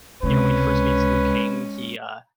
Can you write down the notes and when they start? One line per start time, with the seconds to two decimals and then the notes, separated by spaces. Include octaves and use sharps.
0.23 C#2 C3 G#3 C4 C#4 B4
0.61 G#3